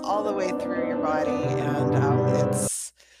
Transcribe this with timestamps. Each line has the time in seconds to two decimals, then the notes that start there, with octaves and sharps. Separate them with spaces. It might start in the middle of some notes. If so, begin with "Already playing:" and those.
Already playing: C4 D#4
0.08 B3 D4
0.25 C4 D#4
0.42 B3 D4
0.60 B3 D4
0.75 C4 D#4
0.89 D#4
0.92 B3 D4
1.09 C4 D#4
1.26 B3 D4
1.43 C3 D#3
1.60 B2 D3
1.77 G2 B2
1.94 G#2 C3
2.11 G3 B3
2.27 G#3 C4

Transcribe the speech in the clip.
all the way through your body, and um, it's